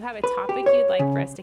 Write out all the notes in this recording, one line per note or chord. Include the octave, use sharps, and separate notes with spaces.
B4
G4
C#5
C#3